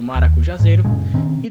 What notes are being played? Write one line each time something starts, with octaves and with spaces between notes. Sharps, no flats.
D#2
G#2
F#2 A#2 C#3 G#3
B2 D#3 C4 C#4